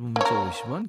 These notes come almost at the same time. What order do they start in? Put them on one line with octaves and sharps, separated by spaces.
A#3 C#5 A#4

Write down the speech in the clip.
문자 50원,